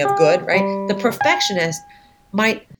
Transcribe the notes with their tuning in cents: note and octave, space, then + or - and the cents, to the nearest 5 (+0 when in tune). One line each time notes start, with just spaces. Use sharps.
G4 +35
G3 +0
G#5 -30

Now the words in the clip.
of good, right? The perfectionist might